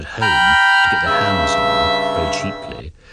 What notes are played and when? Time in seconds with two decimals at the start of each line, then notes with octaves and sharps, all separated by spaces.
0.21 G5 A#5 B5 F6 G6
1.06 G2 C#3 E5 E6